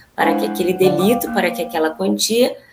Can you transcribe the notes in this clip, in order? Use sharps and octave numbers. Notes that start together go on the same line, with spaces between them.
G#3 D4 E4 C5 F#5 G#5
D3 D5 F#5
F5 G5 D6
A#3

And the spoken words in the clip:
para que aquele delito, para que aquela quantia